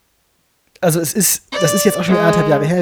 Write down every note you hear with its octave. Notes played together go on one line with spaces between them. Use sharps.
D5
G#3